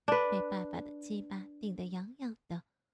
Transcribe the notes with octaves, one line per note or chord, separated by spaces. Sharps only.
D4 B4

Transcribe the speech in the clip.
被爸爸的鸡巴顶得痒痒的，